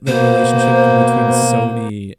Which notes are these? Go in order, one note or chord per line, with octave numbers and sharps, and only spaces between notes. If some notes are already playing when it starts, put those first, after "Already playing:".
B2 A#3 C5